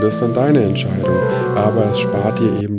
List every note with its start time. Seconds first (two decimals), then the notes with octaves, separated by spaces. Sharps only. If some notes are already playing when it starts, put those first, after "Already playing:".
Already playing: D5
0.10 E3 A3
0.29 C3
0.47 F#3 A3
0.66 C3
0.86 F#3 A3
1.03 B2 C5
1.13 B4
1.22 G3 A4
1.32 G4
1.41 B2 F#4
1.60 G3
1.78 B2 G4
1.92 B4
1.98 F#3 A3
2.17 B2 G4
2.35 F#3 A3